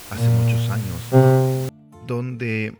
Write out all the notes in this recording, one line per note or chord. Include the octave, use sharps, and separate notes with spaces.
A#2
C3